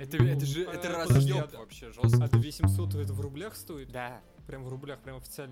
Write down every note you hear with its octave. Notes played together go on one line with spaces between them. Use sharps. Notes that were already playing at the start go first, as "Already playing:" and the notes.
B2
C#3
B2
C#3
A#2
B2
A#2
A#2
G2